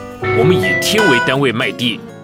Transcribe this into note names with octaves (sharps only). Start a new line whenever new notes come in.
C2 G#2 F#4 A4
F3 E5
B4